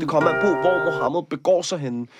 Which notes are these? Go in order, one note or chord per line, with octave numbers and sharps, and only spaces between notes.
C3 A#4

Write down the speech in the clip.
Det kommer an på, hvor Mohammed begår sig henne.